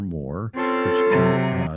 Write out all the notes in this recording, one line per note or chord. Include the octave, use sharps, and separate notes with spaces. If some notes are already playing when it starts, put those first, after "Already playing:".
C4 C#4 F4 A4
C3 F#3